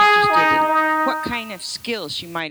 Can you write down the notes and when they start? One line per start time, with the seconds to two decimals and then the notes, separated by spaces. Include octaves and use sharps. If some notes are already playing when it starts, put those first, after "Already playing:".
Already playing: G#4
0.30 D#4
0.68 D#4